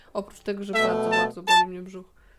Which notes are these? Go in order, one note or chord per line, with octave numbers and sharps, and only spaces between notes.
B2 A3 E5
A5
A5